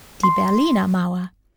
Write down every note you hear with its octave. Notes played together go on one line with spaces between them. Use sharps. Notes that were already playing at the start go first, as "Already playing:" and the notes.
C6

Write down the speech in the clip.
die Berliner Mauer.